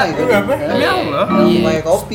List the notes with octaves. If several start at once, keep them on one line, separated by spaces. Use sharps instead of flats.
D4 G4 B4 D5 F5
C#4 F#4 B4 D#5
F#3 A3 C#4 F4